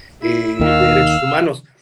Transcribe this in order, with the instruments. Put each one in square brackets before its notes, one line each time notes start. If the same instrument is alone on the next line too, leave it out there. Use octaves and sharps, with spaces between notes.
[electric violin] E4
[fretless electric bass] D#2 D#3 [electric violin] F5 E6